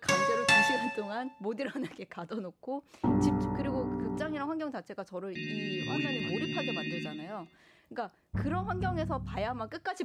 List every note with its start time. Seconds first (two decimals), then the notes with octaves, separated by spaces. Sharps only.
0.08 C#5
0.48 A5
3.04 B1 G2
5.36 D#3 F3 A3 A#3 D4 F#4
8.34 G1 G#2 F#3 A3
8.81 C#2 G#2 F#3 B3